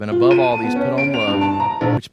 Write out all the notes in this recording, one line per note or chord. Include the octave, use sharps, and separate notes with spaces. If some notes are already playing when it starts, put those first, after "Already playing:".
F4
D#7
A5
B3
C#4
D7
F7
G2
A5
A#5
A#1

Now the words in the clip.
And above all these, put on love, which